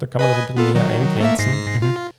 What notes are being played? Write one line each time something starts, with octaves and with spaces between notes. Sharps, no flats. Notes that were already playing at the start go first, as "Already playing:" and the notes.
B4 D#5 G#5
B3 F4 A4
D#3 F#3
A3 A#3 E5
G#2 A#6 C7
F4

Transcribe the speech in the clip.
Da kann man das ein bisschen näher eingrenzen. Mhm.